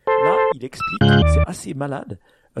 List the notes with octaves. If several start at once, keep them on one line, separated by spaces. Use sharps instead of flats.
A4 C5
E6
G#2 C#3 G#3 F4 F#6 G6
D#2 D5